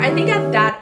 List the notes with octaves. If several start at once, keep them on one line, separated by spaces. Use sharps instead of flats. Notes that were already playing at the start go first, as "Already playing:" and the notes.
Already playing: D#3 G3 A#3
C#4 E4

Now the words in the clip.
I think at that